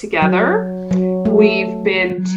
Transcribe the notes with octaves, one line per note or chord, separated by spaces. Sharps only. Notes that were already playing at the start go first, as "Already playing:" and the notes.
F#3
F#3
A3